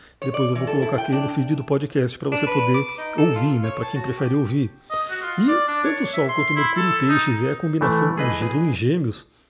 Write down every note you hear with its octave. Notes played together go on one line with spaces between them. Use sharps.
C#5
D5
E3
A4
E4
G5
D4
D4
B4
D6
D#4
A4
F4
C#5
A5
F#4
G4
D#5
F#4
F4
D5
D4
C#5
E5
C6
E4
A4
D#4
E3 A3
G#4 B4 D#5
G#4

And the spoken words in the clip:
Depois eu vou colocar aqui no feed do podcast para você poder ouvir, né? Para quem prefere ouvir. E tanto o Sol quanto o Mercúrio em Peixes e a combinação com Lua em Gêmeos